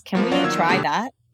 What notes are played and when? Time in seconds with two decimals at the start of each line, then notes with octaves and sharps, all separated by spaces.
0.15 F3 A#3 B3
0.31 F#3 B3 F4 F#4 D5 F5
0.44 D#3 E6 G#6
0.69 B2 D3 A3 B3 D4 G4